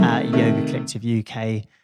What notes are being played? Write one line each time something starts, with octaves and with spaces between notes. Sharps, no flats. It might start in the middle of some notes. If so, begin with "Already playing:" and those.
Already playing: C3 D#3 A3
C3 D#3 A3